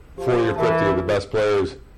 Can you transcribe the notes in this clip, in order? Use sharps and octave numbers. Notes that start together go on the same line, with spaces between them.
F3 G4
E3 A#4 E5 A5
F4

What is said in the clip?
40 or 50 of the best players